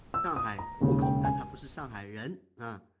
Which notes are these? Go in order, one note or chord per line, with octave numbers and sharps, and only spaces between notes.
E6
D#6
A#5
E1 D#2 C#3
G5
G#5